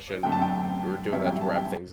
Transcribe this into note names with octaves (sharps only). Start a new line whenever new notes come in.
F#2 D3 A3 G5
A5
G5
A1 G2 F#3 E5
G5
A5
G5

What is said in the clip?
session. We were doing that to wrap things